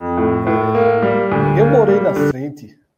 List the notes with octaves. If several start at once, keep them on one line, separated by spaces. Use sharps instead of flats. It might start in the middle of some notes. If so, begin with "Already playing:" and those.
Already playing: F2
A2
A2
A#3
G3
D2
A#3
G3
D3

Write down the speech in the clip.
É... Eu morei na frente.